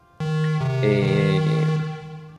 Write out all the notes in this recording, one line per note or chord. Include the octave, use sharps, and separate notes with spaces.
D#3
C3
D#3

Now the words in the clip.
Eh,